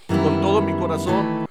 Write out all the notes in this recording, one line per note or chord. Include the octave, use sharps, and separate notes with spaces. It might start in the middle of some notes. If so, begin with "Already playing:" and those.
F#2 D#3 E3 G3 B3 E4
D#3 E3 A3 E4 B4